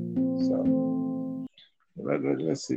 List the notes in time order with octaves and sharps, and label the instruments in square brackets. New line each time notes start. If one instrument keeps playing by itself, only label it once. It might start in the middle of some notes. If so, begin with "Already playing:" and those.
Already playing: [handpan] A#2 F3 A#3
C4
C4
E3 A3 C4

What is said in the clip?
So let, let's see.